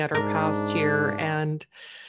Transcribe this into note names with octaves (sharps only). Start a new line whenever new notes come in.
G#2 D4 A#4